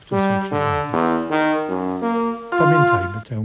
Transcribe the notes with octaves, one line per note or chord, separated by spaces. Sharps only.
G3
D3
E2
D#3
F#2
A#3
F4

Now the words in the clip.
które są przed nami? Pamiętajmy tę